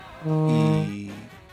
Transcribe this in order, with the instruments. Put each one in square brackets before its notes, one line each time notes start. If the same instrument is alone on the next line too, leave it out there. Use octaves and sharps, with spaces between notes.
[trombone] D#3